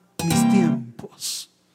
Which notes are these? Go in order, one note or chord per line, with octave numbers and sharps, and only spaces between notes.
G#5
C3 E3 G3 A#3 G5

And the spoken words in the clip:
mis tiempos.